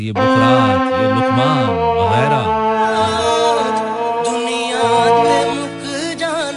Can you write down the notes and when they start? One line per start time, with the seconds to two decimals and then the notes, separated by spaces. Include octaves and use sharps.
0.16 C4
0.91 C4
1.67 A#3
2.06 A3
2.43 A3
3.19 A#3
3.56 A3
3.95 A#3
4.70 A#3